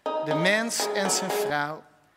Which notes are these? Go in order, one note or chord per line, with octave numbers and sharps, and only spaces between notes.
D#4
D#4
G#3
F#3
G#3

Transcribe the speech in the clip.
de mens en zijn vrouw,